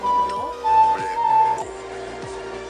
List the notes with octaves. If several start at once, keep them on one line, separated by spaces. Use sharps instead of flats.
B5
A5
A#5
A5